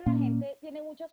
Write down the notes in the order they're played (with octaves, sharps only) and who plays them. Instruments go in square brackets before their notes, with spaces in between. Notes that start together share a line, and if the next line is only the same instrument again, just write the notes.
[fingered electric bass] A#2 A#3 C#4